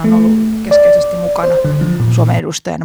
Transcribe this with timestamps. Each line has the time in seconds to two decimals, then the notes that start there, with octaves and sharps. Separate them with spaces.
0.04 A3
0.71 D5
1.44 C5
1.65 D3
1.81 F3
2.00 A#2